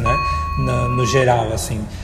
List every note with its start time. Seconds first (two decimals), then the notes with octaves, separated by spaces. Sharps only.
0.06 C#6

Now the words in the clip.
né? No, no geral, assim.